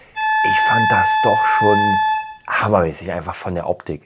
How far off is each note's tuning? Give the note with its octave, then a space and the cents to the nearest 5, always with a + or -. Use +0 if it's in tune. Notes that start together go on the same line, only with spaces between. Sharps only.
A5 -25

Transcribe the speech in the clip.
ich fand das doch schon hammermäßig einfach von der Optik.